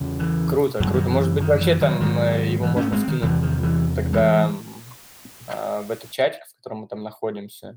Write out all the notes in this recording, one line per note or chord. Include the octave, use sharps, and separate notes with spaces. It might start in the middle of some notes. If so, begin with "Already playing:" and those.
Already playing: E2 C#3
E3
F#2 C#3 F#3
G#3
D#3 F#3
E3
D#3
E3
D#3 F#3
G#2 D#3 F#3
E3
A3 C#4
G#3 C4
D#3
E2 C3 E3
D#3
E3
E3 G#3